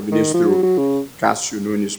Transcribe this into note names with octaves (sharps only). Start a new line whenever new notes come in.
D#3
F3
F#3
F#3
C#3